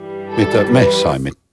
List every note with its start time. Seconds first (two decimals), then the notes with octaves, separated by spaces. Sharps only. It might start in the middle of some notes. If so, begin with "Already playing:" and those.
Already playing: G2 E3 G3
0.31 A4
0.71 B4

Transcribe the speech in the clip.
mitä me saimme